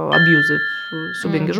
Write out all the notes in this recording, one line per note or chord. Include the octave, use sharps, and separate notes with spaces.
F6 G#6 A6 G7